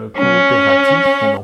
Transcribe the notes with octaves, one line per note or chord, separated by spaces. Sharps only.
C#4